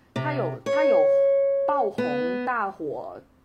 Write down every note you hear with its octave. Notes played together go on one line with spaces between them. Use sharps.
C3
C#5
B3